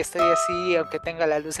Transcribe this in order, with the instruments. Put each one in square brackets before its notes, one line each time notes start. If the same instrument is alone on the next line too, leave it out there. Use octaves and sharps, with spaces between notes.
[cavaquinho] E5 D#6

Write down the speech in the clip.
estoy así aunque tenga la luz